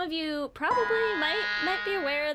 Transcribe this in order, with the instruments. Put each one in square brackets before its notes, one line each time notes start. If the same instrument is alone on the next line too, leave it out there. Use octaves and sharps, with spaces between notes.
[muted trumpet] G#3 [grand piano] B5